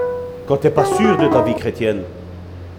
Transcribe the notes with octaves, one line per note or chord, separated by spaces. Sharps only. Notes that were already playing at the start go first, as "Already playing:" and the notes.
Already playing: B4
G4
F#4
F#4
E4
D#4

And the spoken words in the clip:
quand tu n'es pas sûr de ta vie chrétienne,